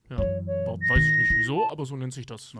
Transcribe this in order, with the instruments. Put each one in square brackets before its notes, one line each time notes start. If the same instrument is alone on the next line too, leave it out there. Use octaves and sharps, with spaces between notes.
[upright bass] F#2 E3 [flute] C#5
[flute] C#5
A#6
[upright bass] D#3
E4
[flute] A5